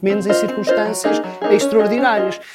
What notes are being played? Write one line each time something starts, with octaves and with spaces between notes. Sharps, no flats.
C4
F4 C5 D#5
C4
F4 C5 D#5
F#3
A#3 D#4 G#4
F#3
A#3 D#4 G#4
C#4
F4 G#4 D#5
C#4
F4 G#4 D#5